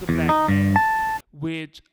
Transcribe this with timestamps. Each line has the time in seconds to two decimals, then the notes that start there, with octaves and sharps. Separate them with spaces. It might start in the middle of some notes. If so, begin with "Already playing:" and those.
0.09 E2
0.29 D#4
0.48 G2
0.76 A5